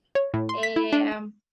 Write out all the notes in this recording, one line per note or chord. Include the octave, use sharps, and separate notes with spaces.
C#5
A2
C6
B6
E4
D4